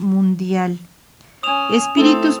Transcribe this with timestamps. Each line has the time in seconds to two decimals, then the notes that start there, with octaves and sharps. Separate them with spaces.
1.43 C#4 G#5 D#6 E7 F7
1.97 A3 C4 E4 A4